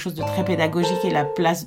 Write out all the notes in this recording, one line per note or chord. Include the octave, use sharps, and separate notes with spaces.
G#2 D5 A5
A4 A#4 C5 A5 A#5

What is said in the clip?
chose de très pédagogique et la place